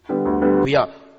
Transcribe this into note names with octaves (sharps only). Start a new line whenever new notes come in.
D3 G3 B3
D2
D3 G3 B3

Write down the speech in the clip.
不要